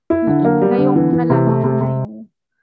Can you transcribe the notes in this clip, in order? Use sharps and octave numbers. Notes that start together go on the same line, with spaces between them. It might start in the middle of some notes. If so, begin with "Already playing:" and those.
E4
D3
A#3
G3
D3
E3
E3
C3
A3
C3
C3